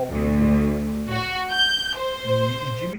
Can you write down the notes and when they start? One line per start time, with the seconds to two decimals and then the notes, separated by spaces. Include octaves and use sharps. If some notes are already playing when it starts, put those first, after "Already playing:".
0.10 D2
1.10 F#4
1.51 G6
1.97 C5